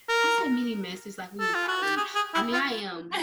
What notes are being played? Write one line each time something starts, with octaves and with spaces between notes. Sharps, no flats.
A#4
A4
F4
F#4
G4
G#4
G#4
E4
F4